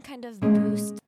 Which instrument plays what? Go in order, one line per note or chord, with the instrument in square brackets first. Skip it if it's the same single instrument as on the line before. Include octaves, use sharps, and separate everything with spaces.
[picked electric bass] A#2 A#3 C#4 [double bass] G#3